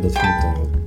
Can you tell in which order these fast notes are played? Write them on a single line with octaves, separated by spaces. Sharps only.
G5 B5 A5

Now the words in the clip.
Dat vind ik dan wel,